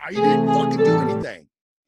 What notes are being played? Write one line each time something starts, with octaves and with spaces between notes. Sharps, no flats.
C3 E3 A3 G#4
G#4
A2 E3 G3 A4